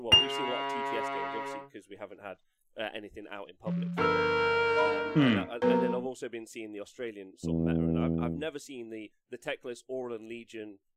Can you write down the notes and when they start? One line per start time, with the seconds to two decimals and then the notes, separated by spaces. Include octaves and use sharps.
0.12 C#3 F7
3.66 F3
3.98 G1 A#4 B4 E6
4.77 D#5 B5
5.62 F#3 A#3 B3 B4
7.44 E2